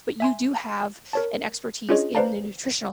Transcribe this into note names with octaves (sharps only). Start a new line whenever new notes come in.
E5 G#5 C6
A#4 C#5 A5
C#4 D4 F4 G#4 C#5 D#5
B4 C5 D5 F5 A5 A#5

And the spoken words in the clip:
but you do have an expertise in the nutritional